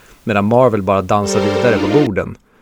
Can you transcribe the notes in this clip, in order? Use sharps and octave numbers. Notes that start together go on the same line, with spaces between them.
G3 A4 A#4 C5
D4 D#4 F4